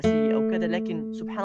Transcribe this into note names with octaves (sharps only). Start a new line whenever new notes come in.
A3